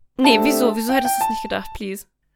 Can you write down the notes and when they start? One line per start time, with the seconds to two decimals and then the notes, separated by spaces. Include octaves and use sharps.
0.23 A3 D4 G4 C5 E5 A5
0.89 G5
1.05 G5
1.21 A5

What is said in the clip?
Nee, wieso? Wieso hättest du es nicht gedacht, please?